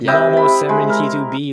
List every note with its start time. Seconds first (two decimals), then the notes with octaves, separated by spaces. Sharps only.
0.08 C3 E4 D#5 G5
0.37 B5
0.69 G#3
0.90 A#4